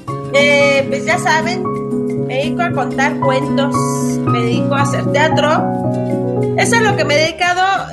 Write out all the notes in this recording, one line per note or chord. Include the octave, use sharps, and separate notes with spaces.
C#3 C#6
G#3 B3 C#6
C#3 D#6
G#3 B3
C#3 C#6
G#3 B3
C#3 C#6
G#3 B3
C#3
B3
C#3
B3
C#3 B5
B3
C#3 C#6
B3
B2 D#6
F#3 C#4
B2 C#6
F#3 C#4
B2 G#5
F#3 C#4 F#5
B2 D#5
D#5
F#3 C#4 C#5
B4
B2 G#4
F#3 B3
B4
B2 G#4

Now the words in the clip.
Eh, pues ya saben, me dedico a contar cuentos, me dedico a hacer teatro. Eso es lo que me he dedicado.